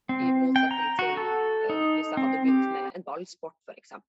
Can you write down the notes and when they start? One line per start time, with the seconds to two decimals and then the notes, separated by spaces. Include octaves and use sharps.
0.09 C4
0.56 G5
0.71 A#5
0.99 F#4
1.17 A4
1.70 D#4
2.17 C4
2.48 G4